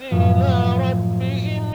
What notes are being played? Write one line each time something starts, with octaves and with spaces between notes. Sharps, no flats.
F#2 A2 F3